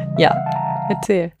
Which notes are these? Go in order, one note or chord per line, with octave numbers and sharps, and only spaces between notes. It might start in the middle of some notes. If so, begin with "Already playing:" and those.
Already playing: C#3 E3 G3 D#5
E5
F5
F#5
A5
A#5
F5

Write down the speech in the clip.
Ja, erzähl.